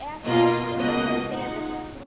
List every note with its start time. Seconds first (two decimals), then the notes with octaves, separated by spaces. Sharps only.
0.26 B2 A#3 F4 D#5
0.79 C#2 B2 A#3 D#5
1.32 A#2 G#3 D#4 F#5